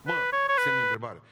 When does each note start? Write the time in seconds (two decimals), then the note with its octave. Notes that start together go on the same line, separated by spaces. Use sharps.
0.07 B4
0.32 C#5
0.49 C#5
0.58 B4